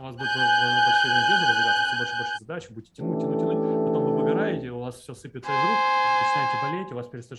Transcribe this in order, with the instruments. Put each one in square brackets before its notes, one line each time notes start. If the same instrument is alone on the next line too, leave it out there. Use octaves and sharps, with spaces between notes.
[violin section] G#5 F#6 G6
[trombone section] E3 A3 C#4 D4 G4 A4
[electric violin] C5 G#5